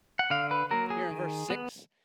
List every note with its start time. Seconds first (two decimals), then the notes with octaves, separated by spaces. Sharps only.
0.19 F#5
0.30 D3 F5
0.51 B4
0.71 F#3 A#3 A#4
0.90 G#4
1.11 D#3
1.50 B3